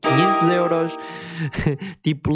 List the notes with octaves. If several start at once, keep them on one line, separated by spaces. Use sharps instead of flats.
A#3 D#4 E4 G4 A#4 D#5